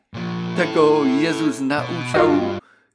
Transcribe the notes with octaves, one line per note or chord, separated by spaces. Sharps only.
A#2 F3
E4 A4
B2
G2 F4 F#4 D#5